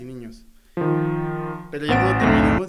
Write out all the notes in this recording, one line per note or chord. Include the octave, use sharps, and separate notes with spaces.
D#3 F3
A1 B3 C5 F#5 A6 D7
B1 E2 A2 A3 C4 A#6